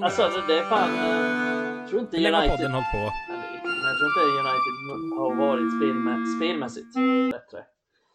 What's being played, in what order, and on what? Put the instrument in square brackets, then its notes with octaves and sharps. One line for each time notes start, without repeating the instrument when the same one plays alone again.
[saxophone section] G3
D3 E3 A3 B3
[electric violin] F5
A5
F4
F6
D6
[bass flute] E4
[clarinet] A#3
[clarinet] C4 [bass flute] B4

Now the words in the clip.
där, Alltså, alltså. det, är fan... eh, tror inte Hur United... podden hållit på? Jag vet inte, men jag tror inte United har varit spelmä... spelmässigt bättre.